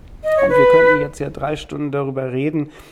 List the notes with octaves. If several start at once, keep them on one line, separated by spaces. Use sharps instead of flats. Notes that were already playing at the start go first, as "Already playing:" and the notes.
D#5
C#5
B4